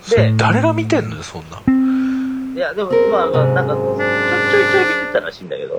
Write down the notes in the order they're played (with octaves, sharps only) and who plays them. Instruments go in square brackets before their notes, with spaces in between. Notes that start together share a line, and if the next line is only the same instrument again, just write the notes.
[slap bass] A2
C4
[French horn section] F#2 G#4 C5 [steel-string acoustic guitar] C4 A#4
[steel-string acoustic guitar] G#2 C3
[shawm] D4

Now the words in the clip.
それ誰が見てんのよ、そんな。いや、でも、まあまあ、なんか、ちょちょいちょい見てたらしいんだけど。